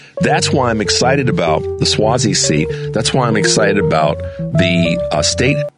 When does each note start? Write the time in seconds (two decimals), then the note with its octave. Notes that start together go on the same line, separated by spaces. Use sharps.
0.17 C#5
0.24 D3 A#4
0.40 G2
0.55 C#2
0.70 C#2
0.85 F2 A4
1.01 E3
1.16 C#3
1.32 E2
1.47 F2 G4
1.62 F2
1.78 F2
1.93 D3
2.09 C#3
2.24 C#3
2.39 D2 C#5
2.55 D2 A#4
2.70 D3 A4
2.86 D2
3.01 C#2
3.16 C#3
3.32 E3 A#4
3.44 E3 F4
3.56 G4
3.62 E3
3.69 A4
3.78 F2 A#4
3.93 E3 C#5
4.09 F2
4.24 C#2
4.39 E3
4.55 G2 E5
4.70 F3
4.85 C#2 D5
5.01 C#2
5.16 F2
5.32 F2
5.47 D3 D5